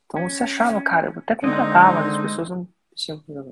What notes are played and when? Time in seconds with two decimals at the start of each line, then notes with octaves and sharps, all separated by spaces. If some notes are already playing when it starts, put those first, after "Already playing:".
0.16 C#4
1.44 D3 G#3 A#3 C4 D#4 D#5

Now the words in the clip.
Então, você achava, cara, eu vou até contratar, mas as pessoas não tinham